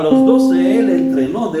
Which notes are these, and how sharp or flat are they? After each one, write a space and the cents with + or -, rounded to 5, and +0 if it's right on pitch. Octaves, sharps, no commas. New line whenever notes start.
C4 +15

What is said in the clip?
los doce él entrenó de